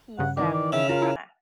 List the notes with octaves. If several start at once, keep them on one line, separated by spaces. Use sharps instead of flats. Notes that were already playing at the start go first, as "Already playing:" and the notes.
G2 C#3 F#5
D#3 E3 D5
D5
C#3 E5
F4 A#4 A#5
E4